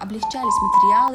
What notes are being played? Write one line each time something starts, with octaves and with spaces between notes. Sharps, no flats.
A5
C6
B5
B5